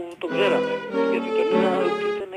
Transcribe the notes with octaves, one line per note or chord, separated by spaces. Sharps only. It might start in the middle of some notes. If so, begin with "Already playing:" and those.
E3 G#3 C4 B4
G3 A#3 C#4 A#4
A4
D3 F#3 A3 C#4
G#4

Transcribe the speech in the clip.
τον ξέραμε. Γιατί τον είδα ότι ήταν,